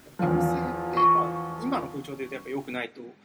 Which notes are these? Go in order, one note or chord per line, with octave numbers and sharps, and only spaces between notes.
E2 F3
C#6